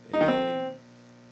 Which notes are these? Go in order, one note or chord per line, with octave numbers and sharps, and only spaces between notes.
D#4
D#3
C4